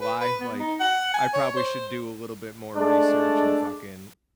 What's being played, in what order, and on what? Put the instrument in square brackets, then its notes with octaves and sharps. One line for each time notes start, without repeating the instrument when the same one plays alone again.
[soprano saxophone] B4
B4
B3
D#4
F#5
G#5
C#5
C5
[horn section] G#3 A3 D4